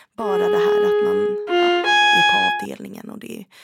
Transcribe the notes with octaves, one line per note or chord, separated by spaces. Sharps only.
G#4
F4
G#5